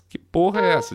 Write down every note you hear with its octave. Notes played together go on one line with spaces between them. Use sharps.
A#4